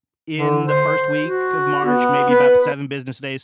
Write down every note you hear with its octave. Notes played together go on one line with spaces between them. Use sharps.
D3
C5
F#4
B3
B4